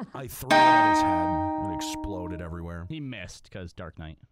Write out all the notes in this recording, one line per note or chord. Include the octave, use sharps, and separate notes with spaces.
D#4 G5